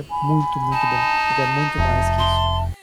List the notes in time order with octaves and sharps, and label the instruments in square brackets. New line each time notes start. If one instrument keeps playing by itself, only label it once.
[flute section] G#5 B5
[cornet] D#4 [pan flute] A5
[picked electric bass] F1 [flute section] E5 A5
[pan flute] C6